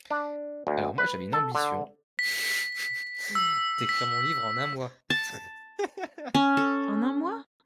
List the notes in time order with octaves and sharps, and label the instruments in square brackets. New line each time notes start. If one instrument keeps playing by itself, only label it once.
[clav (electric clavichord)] D4
D2
B4
A4
D3
[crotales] B6
E6
B6
[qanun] A5
C#4
A4